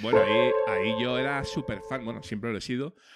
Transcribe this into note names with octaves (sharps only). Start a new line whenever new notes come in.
A4 C5 C#5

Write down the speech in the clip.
Bueno, ahí, ahí yo era súper fan, bueno, siempre lo he sido,